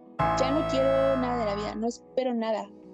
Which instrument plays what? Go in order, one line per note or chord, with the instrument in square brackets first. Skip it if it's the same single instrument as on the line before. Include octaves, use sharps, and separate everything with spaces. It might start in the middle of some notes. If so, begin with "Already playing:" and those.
[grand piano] A1 G#5 C6 [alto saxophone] E5